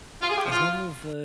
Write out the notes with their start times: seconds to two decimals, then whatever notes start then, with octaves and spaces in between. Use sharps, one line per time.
0.22 F4
0.30 G#4
0.37 G4
0.45 F3
0.52 F4